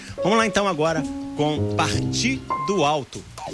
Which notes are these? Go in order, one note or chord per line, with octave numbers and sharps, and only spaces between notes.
C#5
C#4
G#2
C2
C6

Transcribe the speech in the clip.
Vamos lá então agora com Partir do Alto.